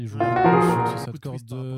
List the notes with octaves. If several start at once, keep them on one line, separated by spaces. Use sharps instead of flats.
A#2 F4
F#4
F3 A#4
G#4
A#2 A#4